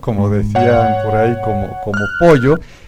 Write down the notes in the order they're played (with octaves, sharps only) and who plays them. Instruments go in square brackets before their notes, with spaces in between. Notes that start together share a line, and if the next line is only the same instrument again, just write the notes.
[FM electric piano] G#2
[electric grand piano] C#5 F#5
F6 F#6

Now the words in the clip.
Como decían por ahí, como, como pollo.